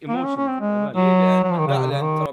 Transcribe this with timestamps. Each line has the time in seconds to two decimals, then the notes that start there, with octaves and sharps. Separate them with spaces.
0.09 A#3
0.17 C4
0.25 C#4
0.37 C#4
0.48 C4
0.61 G#3
0.96 F#3
1.43 F#3
1.51 F3
1.59 D#3
1.67 C#3
1.78 C3
1.91 C#3
2.02 D#3